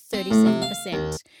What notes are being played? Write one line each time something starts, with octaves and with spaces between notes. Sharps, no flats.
C4
A2
C3
F5
D#2